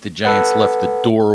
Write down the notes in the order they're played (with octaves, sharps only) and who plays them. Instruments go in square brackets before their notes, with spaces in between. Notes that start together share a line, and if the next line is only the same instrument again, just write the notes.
[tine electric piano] A4 B4 F#5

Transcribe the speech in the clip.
the Giants left the door